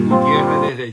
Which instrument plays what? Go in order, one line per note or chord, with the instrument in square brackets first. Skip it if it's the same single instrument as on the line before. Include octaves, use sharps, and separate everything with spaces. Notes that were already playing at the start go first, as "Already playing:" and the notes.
Already playing: [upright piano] G2 A#2
[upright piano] G2 [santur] C4 F4
[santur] G3